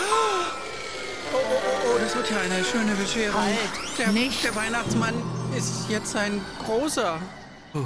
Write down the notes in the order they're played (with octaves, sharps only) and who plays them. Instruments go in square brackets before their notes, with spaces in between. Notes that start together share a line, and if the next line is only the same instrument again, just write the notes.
[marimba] C6 [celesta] E6
[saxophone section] D3
A3
G3
A#2
A4
F#4
B3
[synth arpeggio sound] B2 E3 F3 G3 A3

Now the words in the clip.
Oh, oh, oh, das wird ja eine schöne Bescherung. Halt, der, nicht. der Weihnachtsmann ist jetzt ein großer.